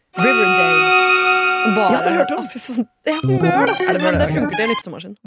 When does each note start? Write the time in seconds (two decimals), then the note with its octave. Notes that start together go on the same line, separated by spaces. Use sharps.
0.18 F#4 F#5 D#6 F6
3.12 D#6
3.23 C3
3.40 E3
3.55 C#4
3.67 G5
3.80 F#4
4.00 A5
4.14 F2
4.29 D#3
4.42 D4
4.53 G#5
4.65 C6